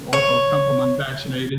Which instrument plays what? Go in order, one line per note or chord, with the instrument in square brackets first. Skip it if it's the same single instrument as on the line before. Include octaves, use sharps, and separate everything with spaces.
[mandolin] C#5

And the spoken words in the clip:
or, or come from unvaccinated